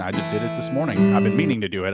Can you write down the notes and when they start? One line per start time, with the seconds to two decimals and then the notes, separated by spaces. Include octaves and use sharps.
0.12 E3 A3 E4
0.95 A2 G3 D4